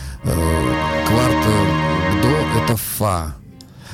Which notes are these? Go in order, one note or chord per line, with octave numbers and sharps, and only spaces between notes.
D#2 D#4 C#5 A#5 C6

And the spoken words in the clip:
Э, кварта до это фа.